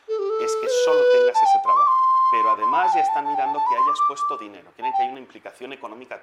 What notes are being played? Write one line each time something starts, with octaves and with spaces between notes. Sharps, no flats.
A4
G4
A4
C5
B4
A5
G5
C6
D6
C6
C6
B5
A5
G5
A5
A5
G5
A5
A5
B5
C6
D6
D6
D6
A5
G5